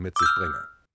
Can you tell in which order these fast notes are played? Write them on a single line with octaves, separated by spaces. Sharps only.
D6 E6 G6 F6